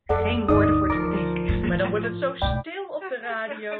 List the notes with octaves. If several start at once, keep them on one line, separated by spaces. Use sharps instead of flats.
F2 A4 D5 F#5
D2 G2 D#4 D5 D#6
D2 F3 A#4 D5 A#5
A2
B1 A2 D5 G5 B5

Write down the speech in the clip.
geen woorden voor te bedenken. Maar dan wordt het zo stil op de radio.